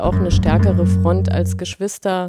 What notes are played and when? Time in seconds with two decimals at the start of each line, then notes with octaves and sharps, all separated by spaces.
0.04 G#2
0.12 F#2
0.31 F#2
0.45 G#2
0.59 F#2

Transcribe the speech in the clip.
auch eine stärkere Front als Geschwister